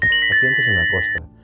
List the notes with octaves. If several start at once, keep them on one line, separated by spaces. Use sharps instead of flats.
A#6
F#7
B6
A6